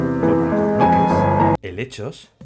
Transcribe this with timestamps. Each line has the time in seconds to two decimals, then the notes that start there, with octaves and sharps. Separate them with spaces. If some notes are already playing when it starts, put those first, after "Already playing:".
Already playing: E2 C3
0.23 E3
0.52 G#3
0.81 F2 G#5
1.10 G1
1.40 E3 A#5